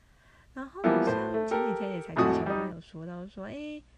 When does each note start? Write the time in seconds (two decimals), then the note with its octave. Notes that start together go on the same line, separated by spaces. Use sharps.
0.84 E3 F3 G3 A#3 B3 E4
1.07 A2 B4 C5
1.34 A3
1.51 G4 A4 A#4
2.16 G#1 F2 A2 D3 F#4 D#6
2.46 G3 D#4